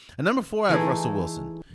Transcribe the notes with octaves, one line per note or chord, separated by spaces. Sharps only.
E3 A3 D#4 G#4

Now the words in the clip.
At number four, I have Russell Wilson.